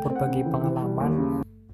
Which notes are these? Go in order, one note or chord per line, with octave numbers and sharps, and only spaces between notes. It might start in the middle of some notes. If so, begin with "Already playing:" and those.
Already playing: A3 G5
C4
F#5
C#3
E3
E3
G3
D#2
C#3